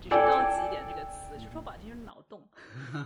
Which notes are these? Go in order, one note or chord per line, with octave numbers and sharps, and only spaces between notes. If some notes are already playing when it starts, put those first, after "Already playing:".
A4 D5 G5 G#5